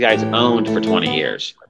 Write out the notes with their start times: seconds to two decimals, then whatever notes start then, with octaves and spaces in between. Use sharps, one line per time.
0.10 A2 E3 G4
0.67 A3
0.87 A3
1.06 B3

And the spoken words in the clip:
guys owned for 20 years.